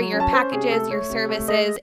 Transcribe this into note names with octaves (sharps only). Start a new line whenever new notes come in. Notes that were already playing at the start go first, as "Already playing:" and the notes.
Already playing: F#3
C#4
A5
C#4 C5
C3 G#4
A3 A4
A3 C#5
C3
A3
G#3 D#5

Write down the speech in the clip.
your packages, your services,